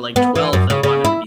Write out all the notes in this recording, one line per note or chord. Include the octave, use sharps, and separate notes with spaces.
B3
E3
F#2
C#3
C#3
E4